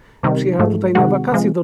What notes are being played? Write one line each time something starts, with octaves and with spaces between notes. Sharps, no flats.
C3 D#3 G3
G#2 F3 A3
C3 D#3 G#3 F#4 F#5
C3 F3 G#3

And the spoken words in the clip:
przyjechała tutaj na wakacje do